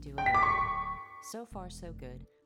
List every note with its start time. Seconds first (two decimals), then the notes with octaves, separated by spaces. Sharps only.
0.18 G5
0.26 B6
0.34 D6
0.43 C#6